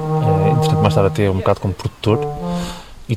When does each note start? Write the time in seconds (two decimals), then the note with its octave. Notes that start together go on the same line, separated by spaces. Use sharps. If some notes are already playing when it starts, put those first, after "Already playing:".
Already playing: D#3
2.04 D3
2.36 F3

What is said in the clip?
eh, entretanto mais tarde até um bocado como produtor e